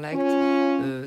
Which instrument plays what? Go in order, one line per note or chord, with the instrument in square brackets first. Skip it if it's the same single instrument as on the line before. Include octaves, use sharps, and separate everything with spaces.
[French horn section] C#4 F4